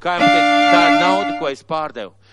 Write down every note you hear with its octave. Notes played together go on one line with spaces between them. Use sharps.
D4 F5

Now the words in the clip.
kājām un teica, tā ir nauda, ko es pārdevu.